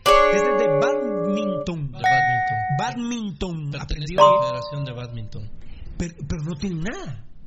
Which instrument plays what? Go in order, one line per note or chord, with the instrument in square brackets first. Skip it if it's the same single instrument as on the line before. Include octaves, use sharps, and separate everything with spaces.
[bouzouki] D4 G#4 C#5
[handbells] F#5 A#6
[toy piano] D5 A#5 C6 D#6